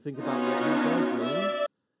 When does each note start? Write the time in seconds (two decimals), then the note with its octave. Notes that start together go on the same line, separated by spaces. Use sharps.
0.21 B3 C#4 D#4 F4 F#4
1.21 D5 E5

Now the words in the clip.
think about what he does mean,